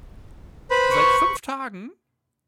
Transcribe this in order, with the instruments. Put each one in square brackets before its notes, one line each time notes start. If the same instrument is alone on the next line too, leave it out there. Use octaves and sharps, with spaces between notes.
[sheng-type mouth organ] B4 C5 B5
[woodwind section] C#6